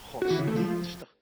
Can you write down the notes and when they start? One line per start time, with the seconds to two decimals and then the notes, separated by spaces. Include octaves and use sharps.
0.22 F#4
0.30 E3
0.39 C#3
0.47 A3
0.56 F3